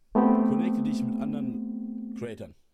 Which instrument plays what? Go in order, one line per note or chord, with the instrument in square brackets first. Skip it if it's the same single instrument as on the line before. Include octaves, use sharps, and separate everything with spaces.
[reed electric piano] A3 B3 C4 G4